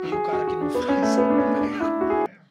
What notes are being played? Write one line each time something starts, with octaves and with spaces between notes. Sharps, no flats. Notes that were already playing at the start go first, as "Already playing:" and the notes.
Already playing: F#4
G#4
F#4
F#4
D4
B3
C#4
A3
B3
D4
C#4
D4
E4
F#4
G#4